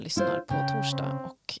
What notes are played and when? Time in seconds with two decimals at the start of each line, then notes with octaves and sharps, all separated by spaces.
0.17 E4 F4 C5
0.50 C#3 G5
0.92 C4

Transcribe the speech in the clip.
lyssnar på torsdag och